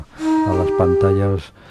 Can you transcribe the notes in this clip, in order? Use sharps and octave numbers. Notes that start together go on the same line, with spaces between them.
D#4
G4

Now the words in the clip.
a, las pantallas